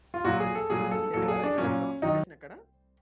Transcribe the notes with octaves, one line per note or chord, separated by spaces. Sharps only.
F4
A#2 F#3 F#4
G#4
A4
A#2 F#3 G#4
A4
A#2 F#3 A4
G#4
D4
A#2 F#3 C#4
D#3 F#3 D#4